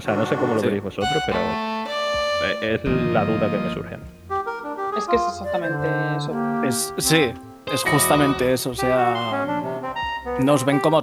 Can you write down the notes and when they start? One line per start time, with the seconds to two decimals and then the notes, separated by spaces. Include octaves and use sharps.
0.05 G#2 D3 D#3 D4 F#4
1.02 F#5
1.32 A3
1.88 D5
2.86 G1 D3 D#3 F3 A#3 D#5
4.30 G4
4.47 A#4
4.64 D4
4.77 G4
4.91 G#4
5.08 F4
5.44 D5
5.62 D3 C5
5.78 C5
6.29 A#3 G4
6.99 C4
7.68 G#4 C5
7.86 E1 E4 F#4 D#5 D6 A#6 C#7
8.79 G4
8.97 F#4
9.15 C6
9.32 C#4
9.47 D4
9.63 C3
9.83 C4
9.96 A#5
10.26 B3
10.47 C4
10.72 G4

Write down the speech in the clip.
sea, no sé cómo lo Sí. veréis vosotros, pero e- es la duda que me surge a mí. Es que es exactamente eso. Es, sí, es justamente eso. O sea, mm, nos ven como